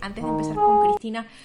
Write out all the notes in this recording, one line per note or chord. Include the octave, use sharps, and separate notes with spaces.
D#3
G#4